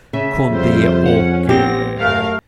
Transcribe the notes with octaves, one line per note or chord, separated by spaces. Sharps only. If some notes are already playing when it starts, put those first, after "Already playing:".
C#3 E5
F2 G3 F4 C5
C#4 F#5
B3 C4 G4 A#6
F#2 A3 A#4 F5